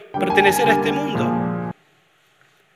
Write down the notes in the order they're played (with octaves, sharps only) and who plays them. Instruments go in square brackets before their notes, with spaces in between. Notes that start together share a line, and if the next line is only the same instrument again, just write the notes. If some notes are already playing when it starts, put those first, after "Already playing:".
[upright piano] D3 G3 A#3 G5
G#5
G#5
D3 G3 A#3
A#2 F3 G#3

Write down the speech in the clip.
pertenecer a este mundo.